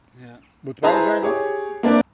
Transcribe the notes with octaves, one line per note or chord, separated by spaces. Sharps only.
E4 G#4 B4 C5 A5 A#5
G4 G#4 C#5
A#3 C4 D4 B4 D5 E5